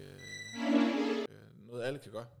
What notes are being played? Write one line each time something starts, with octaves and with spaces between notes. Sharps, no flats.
B6
A#3 C#4 D4 E4
G#4 A4